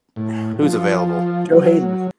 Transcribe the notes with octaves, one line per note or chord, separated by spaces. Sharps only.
A2
F3
F#3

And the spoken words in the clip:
who's available? Joe Haden.